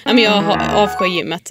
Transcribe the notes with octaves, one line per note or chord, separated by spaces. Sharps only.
C#4
G3
E3
D#2
G#4
F#5
C#6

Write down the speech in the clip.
Ja, men jag har avskyr gymmet.